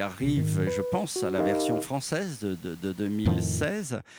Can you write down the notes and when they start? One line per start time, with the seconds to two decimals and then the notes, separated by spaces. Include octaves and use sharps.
0.20 A1 C3
0.37 G#2 D#3
0.67 B4
1.16 F#4
1.38 D#4 G4 A#4 D#5 F5
3.25 F2 A2 D#3 F3